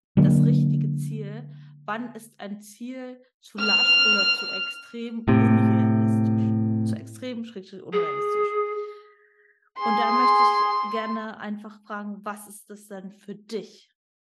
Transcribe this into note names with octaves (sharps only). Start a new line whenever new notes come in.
D3 F#3 G#3 A#3
F6
A2 C3
G#4
G#4 C6